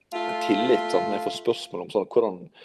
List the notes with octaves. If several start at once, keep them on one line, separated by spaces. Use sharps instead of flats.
A3 F4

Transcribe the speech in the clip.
tillit, sant? Når jeg får spørsmål om sånn, hvordan